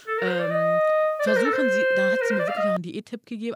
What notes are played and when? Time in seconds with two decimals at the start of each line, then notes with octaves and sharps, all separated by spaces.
0.07 A4
0.18 A#4
0.28 C5
0.39 D5
0.50 D#5
1.19 D5
1.27 C5
1.37 A#4
1.45 A4
1.53 C5
2.15 C5
2.22 A#4
2.31 C5
2.39 D5
2.48 F5
2.57 D#5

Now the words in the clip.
Ähm, versuchen sie, da hat sie mir wirklich noch einen Diät-Tipp gegeben.